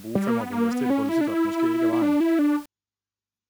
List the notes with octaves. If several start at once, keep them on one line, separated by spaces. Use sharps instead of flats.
G3
A#3
B3
A#3
B3
C#4
E4
D4
E4
E4
D4
E4
D4